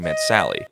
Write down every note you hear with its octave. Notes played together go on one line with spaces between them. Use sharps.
D#5